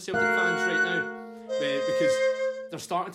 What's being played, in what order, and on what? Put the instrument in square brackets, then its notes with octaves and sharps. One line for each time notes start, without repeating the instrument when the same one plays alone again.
[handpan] A3 A#4 F5 [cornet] F#4 [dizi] F#6
[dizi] C5 [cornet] D#5